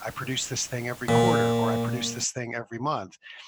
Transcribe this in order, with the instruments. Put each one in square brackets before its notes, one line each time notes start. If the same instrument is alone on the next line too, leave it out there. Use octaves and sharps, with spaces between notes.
[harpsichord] A#2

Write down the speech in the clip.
I produce this thing every quarter, or I produce this thing every month,